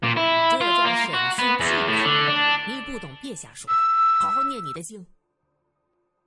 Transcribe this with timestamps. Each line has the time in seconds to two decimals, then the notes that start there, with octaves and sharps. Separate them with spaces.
0.03 A#2
0.17 E4
0.61 F4
0.85 A#3
1.14 F#4
1.39 B3
1.60 E2
1.87 A2
2.05 D3
2.28 D4
3.68 E6